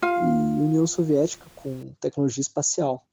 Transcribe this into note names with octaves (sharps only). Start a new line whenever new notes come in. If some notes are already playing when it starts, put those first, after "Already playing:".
F4 F5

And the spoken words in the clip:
e, União Soviética com tecnologia espacial.